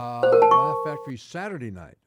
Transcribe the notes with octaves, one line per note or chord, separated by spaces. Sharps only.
C5
A#4
A5
C#6